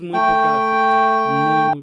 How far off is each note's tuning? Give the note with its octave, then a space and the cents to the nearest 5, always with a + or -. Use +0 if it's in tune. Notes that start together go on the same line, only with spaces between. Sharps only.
A3 +10 G5 +0